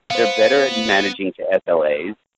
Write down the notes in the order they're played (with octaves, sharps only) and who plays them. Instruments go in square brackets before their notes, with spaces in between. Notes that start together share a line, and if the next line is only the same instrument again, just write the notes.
[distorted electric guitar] B3 [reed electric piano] C5 F5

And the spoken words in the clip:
they're better at managing to SLAs.